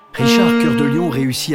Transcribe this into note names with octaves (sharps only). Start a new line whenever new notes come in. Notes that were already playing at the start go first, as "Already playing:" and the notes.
A#3